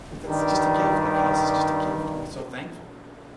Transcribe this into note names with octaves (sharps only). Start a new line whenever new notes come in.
G2 D#3 G3